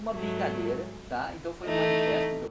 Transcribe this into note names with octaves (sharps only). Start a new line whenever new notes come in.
G#2 F#3 A3
E3 A3 D#4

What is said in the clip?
uma brincadeira, tá? Então foi um manifesto que eu